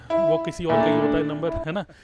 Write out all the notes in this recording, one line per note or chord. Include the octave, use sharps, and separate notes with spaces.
E4
A#2 A3 E4
D4
D4
E4